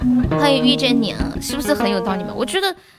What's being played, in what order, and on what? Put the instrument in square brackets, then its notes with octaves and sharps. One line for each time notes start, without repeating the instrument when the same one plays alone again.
[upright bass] C#3 [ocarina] B3
[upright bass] C#3
D#3
[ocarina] B3
B3
C#4
[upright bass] C#4
C#4
B3
G#3
A#3
G#3